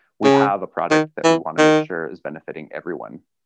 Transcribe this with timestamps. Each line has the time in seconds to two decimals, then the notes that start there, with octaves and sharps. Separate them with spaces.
0.24 C#3
0.90 D#3
1.24 E3
1.58 D#3